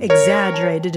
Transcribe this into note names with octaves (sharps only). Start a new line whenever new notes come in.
A#4 C#5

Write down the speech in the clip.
exaggerated